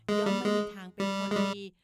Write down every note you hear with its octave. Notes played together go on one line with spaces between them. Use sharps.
G#3
G3
G#3
G3
G#3
G3